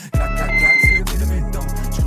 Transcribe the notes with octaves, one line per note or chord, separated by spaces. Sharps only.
E5
C7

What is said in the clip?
Clac, clac, clac, c'est le bruit de mes dents.